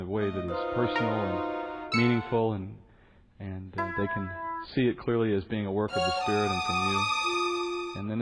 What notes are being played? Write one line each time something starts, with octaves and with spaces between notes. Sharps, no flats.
A3 D#5
D#4 F4 F#4 B4 C5 D#6
A#4
F4 A4 F#5 E6 C#7
E4
C#5 F#5 F6
A5 D6 D#6
F4